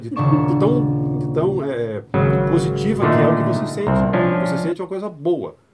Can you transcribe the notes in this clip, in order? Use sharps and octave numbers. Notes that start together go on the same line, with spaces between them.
D#1 A#2 C#3 D4 C#6 E7
G#1 C#3 F#3
A#2 D3 D#3 A3
C2 C4
F3 C#4 D4